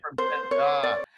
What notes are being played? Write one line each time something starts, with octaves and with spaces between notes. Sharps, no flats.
C5
C#5
D5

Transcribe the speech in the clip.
from Uh,